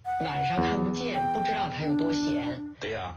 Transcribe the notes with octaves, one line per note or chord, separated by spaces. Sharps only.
F#5
E2
G5
D4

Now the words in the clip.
晚上看不见，不知道他有多险。对呀。